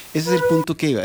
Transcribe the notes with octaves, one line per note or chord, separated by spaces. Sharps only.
B4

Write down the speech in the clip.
Ese es el punto que iba.